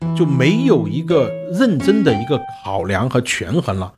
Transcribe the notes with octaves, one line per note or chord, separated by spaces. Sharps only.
E3
C#5
C#4
G5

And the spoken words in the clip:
就没有一个认真的一个考量和权衡了。